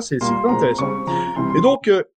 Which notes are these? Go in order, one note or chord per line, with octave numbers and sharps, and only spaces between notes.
A#2 G3 A#3 C6
A#2 G#3 C4 A#5
C#3 G3 C4 C#6
C#3 F3 C4 A#5
C3 E3 G3 C6
C6